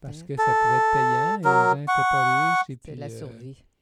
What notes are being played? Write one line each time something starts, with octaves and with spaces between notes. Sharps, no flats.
A4
F#3 A#4
F#5 C#6